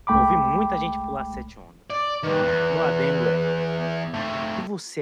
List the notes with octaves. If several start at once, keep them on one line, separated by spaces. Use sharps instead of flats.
C2 G#3 A3 G5 B5 D6
D5
D#3 G3 B4
E2
A3 C4